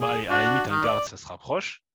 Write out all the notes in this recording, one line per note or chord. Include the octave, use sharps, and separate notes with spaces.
G#4
D4 F#4
D#3
D5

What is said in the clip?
bah, allez, à la limite, un garde, ça se rapproche.